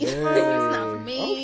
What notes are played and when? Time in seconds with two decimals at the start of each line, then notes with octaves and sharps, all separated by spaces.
0.24 D#4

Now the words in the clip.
it's not for me.